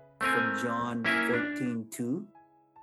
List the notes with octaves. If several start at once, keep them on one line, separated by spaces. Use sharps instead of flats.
A3 C4 A#4 G#5
A#3 C#4 E4 A#4 E5 G#5
D4